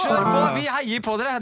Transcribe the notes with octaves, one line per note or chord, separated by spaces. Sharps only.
A3
G3
F3 A3